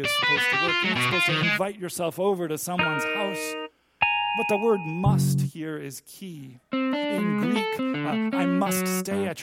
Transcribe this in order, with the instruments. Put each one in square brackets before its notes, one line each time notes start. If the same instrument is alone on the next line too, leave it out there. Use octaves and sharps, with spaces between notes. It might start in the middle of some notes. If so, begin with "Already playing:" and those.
[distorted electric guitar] D5
B4
B3
G4
F4
F#3
B2
F4
D#3
G#3
[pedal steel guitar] D#4 A#4 F6
G#5 A#5
[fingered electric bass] C#3 F#3
[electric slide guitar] C4
D4
G#3
B3
A4
C4
D3
A3
C#4
F#3
G2